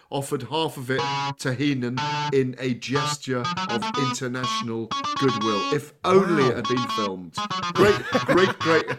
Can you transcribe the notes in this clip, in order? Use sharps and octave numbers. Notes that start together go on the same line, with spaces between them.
C#3
D3
D3
F3
F#3
G#3
A3
B3
A3
C#4
D4
C#4
C#4
C#4
D4
C#4
C#4
A3
G#3
F#3
F3
D3
B2
B2
B2
A2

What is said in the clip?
offered half of it to Heenan in a gesture of international goodwill. If only Wow. it had been filmed. Great, great, great.